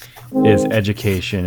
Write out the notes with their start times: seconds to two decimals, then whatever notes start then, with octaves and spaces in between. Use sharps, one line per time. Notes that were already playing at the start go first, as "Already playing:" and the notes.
0.33 D#3 G#3 C4